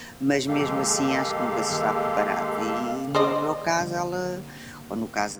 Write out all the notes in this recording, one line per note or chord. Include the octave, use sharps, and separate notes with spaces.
G#3 A#3 G4 A4 F5
C5 D5 D#5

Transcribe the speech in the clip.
mas mesmo assim acho que nunca se está preparado. E no meu caso, ela, ou no caso